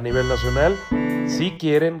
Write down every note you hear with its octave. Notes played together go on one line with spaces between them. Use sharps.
B1 B2 B5 C#6 F#6
C#3 E3 B3 D4 A4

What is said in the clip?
nivel nacional. Sí quieren